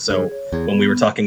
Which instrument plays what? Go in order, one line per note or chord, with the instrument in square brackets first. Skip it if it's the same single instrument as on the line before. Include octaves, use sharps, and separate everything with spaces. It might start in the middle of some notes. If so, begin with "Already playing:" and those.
[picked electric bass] G2 [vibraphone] G#4
[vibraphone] C#5
[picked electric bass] E2 [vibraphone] G#4
[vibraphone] B3